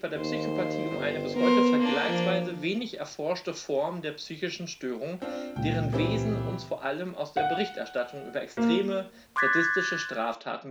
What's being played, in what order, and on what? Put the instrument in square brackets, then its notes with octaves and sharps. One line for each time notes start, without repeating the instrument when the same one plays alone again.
[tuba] D#2 [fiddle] C5
[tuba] G1
[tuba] B3 [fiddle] A#4 C5
[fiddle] A#3 D4
[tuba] F3
[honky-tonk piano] C4 D4 F4
[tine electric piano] C#2 A#2 [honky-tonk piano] G5
[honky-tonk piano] E3 G3 C4
[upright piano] F#5
A#3
[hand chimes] C6 D6 F#6 G#6 A6 B6